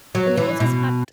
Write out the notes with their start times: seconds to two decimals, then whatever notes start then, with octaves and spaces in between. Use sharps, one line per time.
0.15 F#3
0.37 E3
0.60 B2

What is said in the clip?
und Josef hat